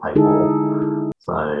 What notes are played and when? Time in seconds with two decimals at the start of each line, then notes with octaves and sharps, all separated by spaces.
0.15 D3 G#3 D#4 E4 G#4 A4
0.82 E4